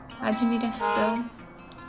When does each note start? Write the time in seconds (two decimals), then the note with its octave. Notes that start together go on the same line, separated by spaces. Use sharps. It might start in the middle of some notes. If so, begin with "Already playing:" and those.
0.19 C4
0.80 G#3 A#4 G#5 A#5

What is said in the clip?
admiração,